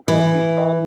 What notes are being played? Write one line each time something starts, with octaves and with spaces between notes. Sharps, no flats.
E3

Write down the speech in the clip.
का किसान